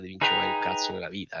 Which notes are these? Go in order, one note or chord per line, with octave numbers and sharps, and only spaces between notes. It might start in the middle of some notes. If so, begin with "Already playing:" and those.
D#4 G#4 B4 G5 A#5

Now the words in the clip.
di vincere mai un cazzo nella vita.